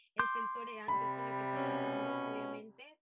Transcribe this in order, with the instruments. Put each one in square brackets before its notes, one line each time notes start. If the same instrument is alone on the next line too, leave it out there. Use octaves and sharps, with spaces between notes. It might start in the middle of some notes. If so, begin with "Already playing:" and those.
[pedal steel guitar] C6 D6 G6
[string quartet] C3 G3 [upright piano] B5
[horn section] B2 C#4